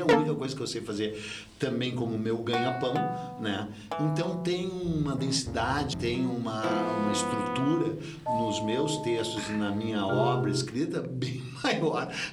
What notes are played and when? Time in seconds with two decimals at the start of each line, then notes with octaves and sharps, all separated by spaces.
0.09 A#3 A4 A#4
2.53 F#4
2.96 B3
3.91 E3
4.83 F#1 D#2
5.18 B2 E3
5.46 C#2 F#2 A#2 C#3
5.92 G1 F2 C3 F3
6.14 F#3
6.64 F3 B3 E4
8.26 D#5 A5
10.09 C3 F4 G#4 F6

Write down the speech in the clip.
A única coisa que eu sei fazer também como meu ganha-pão, né? Então tem uma densidade, tem uma, uma estrutura nos meus textos e na minha obra escrita bem maior